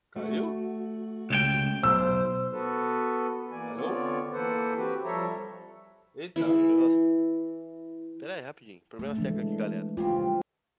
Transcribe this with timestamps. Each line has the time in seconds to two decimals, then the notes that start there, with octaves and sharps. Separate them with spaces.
0.16 A3 F#4
1.30 C#2 G4 G5
1.84 B1 C5 E6
2.51 B3 F#4 A4 B4
3.52 E3 A#3 D5 G#5
3.76 D3 B3 C4 F4 C#5 D5
4.33 E3 A#3 A4 B4 C5 F#5
4.75 C4 F#4 G4 B4
5.05 F3 G3 A4 C#5 E5 A#5
6.36 E3 E4
8.99 A3 A4
9.18 E3 G#3 D4
9.97 C#3 G3 C4 F4